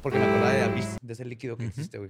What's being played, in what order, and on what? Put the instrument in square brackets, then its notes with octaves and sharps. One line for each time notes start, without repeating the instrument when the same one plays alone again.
[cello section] G#2 F#3 [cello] G#3 E4 [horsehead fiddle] G4 [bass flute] A4